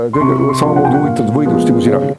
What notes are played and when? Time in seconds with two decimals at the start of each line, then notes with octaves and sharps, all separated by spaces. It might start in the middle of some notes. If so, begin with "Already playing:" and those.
0.13 C6
0.21 C3 C#6
0.38 C#6
0.49 C6
0.62 F3 A#3 D4
0.76 F#5
0.85 G5
0.94 F#5
1.04 A#2 F5
1.45 F3 G#3 B3
1.87 C#3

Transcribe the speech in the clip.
kõige samamoodi huvitatud võidust nagu sinagi,